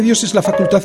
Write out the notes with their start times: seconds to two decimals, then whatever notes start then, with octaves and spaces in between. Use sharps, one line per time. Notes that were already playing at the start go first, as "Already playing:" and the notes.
Already playing: G2
0.45 D#5
0.53 C#5
0.62 C5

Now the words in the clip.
Dios es la facultad